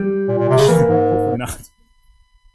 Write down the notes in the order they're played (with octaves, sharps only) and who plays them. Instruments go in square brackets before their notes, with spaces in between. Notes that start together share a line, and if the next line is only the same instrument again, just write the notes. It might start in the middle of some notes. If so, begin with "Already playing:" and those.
Already playing: [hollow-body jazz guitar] G3
[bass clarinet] A#2
A#2
C3
C#3
[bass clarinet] E3 [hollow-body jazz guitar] A#3
[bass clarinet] G#2